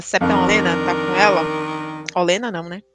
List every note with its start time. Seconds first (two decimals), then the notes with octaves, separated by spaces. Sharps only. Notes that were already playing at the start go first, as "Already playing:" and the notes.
0.21 F2 D#3 D4 A#4